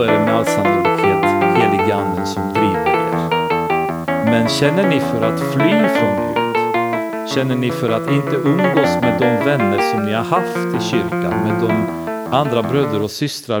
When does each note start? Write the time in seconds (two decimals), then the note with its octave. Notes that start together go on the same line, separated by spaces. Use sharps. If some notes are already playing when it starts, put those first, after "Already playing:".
Already playing: E2
0.08 E3 D4
0.27 E3 C#4
0.47 E3 D4
0.65 E3 F4
0.85 E3 A4
0.98 A4
1.03 G2 G4
1.23 G2 F4
1.41 F3 G4
1.55 A4
1.60 A3 G4
1.79 G2 A4
1.98 G2
2.17 G2
2.37 G2
2.55 E3 A4
2.74 A#3
2.86 G4
2.94 E3 A4
3.13 E2
3.31 E2 A#4
3.50 E2 A4
3.70 E2 G4
3.89 E2
4.08 E2 C#4
4.27 E2 D4
4.46 C#3 E4
4.65 C#3 D4
4.84 E3 C#4
5.02 E2
5.22 E3
5.41 C#3
5.60 A3 E4
5.72 D4
5.79 A3 C#4
5.95 A#2 D4
6.17 A#2
6.36 A#2 A#4
6.55 A#2 A4
6.74 A#2 F4
6.93 A3 E4
7.13 A3
7.31 C#3
7.51 C#3
7.70 E3
7.88 E3
8.08 C#3
8.27 E3
8.46 C#3
8.59 D4
8.64 C#3 C#4
8.77 C#4
8.84 F2 D4
9.02 F2 D4
9.22 A#3 D4
9.40 C#3 E4
9.60 G3 F4
9.78 A#3 G4
9.98 G3
10.17 F3
10.36 A#3
10.55 F3
10.74 A2
10.93 F3
11.12 F3
11.31 A2
11.50 F3
11.69 E2 E4
11.88 E2
12.07 A3
12.26 E2
12.45 A3
12.64 E2
12.83 D3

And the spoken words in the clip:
är det med all sannolikhet heliganden som driver er. Men känner ni för att fly från Gud, känner ni för att inte umgås med de vänner som ni har haft i kyrkan, med de andra bröder och systrar